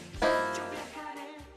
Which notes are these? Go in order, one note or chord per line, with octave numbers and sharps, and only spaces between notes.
F3 A#3 D#4 E4